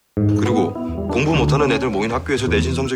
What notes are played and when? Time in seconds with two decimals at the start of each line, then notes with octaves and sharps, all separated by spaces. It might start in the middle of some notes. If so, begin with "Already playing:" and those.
0.17 G#2
0.46 B3
0.75 E4
0.98 G3
1.09 D4
1.34 D2
1.60 C#4
2.47 E2